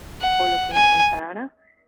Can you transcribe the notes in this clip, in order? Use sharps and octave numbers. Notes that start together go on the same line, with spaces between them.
F#5
G#5